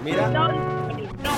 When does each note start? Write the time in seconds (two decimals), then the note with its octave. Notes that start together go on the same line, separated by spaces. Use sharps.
0.11 D2 B2 D3 F#4 C#5
0.72 G2 A#2 F#3